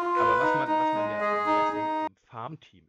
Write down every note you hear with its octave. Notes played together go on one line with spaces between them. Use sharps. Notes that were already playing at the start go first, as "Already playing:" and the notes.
Already playing: F4
B4
D#4
D#4
G#3
G#4
D#4
D#4